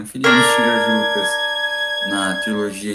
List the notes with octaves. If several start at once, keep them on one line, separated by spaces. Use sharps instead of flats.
D4 A#4 G#6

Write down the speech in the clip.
infelizmente o George Lucas na trilogia